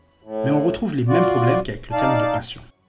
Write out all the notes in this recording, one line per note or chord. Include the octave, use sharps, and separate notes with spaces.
A2
F4 F#4 D5
D#4 D5 F5 A5